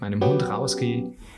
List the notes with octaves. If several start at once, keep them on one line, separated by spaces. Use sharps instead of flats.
F#3 B3 C#4 G4